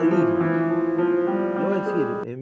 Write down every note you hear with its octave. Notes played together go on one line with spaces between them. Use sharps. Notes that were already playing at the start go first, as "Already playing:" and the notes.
Already playing: E3 F3
F3
E3
F3
F3
G3
G3
G#3